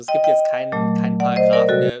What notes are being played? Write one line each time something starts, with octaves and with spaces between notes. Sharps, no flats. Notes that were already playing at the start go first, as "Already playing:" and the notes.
D#5 G5
D#5 G5
A#2 F#3 A3
D5 F#5
C5 D#5
A#4 D5
C3 G3 F#4 A4